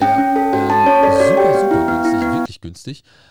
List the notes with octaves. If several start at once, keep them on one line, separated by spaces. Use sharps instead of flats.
C#4 G5
C#4
A4
F#4
C#4 A5
C#4 C#5
A4 D5
C#5
F#4 D5
G4 G5
B3
E4
B3
E4
B3